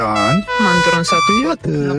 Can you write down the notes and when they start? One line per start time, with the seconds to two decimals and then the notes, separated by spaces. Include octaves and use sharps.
0.16 E5
0.49 B4
1.09 D6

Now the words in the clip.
ani. Mă într-un sat păi, iată,